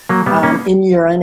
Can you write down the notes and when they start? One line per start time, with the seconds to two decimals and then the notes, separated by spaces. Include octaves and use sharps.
0.09 F#3 A#3
0.26 G3 B3
0.43 A#3 C#4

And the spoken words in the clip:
um, in urine.